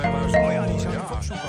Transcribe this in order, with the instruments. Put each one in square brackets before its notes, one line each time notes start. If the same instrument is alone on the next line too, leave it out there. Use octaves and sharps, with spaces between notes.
[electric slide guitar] F3 A3 A#4 [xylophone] F5
[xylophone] D#5 F5